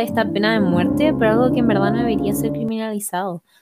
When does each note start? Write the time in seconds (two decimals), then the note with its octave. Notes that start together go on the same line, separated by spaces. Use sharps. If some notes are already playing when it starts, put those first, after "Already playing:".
Already playing: D4
0.09 G2
0.24 E3
0.39 E3
0.56 G2 C4
0.67 C#4
0.72 G2
0.78 C4
0.87 C#2 C#4
0.98 C4
1.04 C#3 C#4
1.19 E3 C#4
1.35 C#2 D4
1.51 C#2 D#4
1.61 E4
1.67 C#3
1.72 F4
1.83 E3 F4
1.99 C#2
2.14 D3 C#4
2.30 D3
2.46 D4